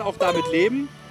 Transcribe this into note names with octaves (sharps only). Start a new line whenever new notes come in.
C#5
C5
B4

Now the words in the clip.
auch damit leben,